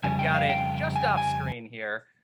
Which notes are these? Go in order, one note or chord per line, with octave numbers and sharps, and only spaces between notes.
F2 C#3 G3 G#5
G5
F5
G5
G#5
G#5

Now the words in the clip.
I've got it just off screen here.